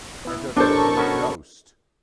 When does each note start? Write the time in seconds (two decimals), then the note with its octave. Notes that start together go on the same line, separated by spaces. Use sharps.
0.25 B3 E4
0.56 A1 D4 A4 A#4 C5 C#6
0.97 B2 C#4 F#4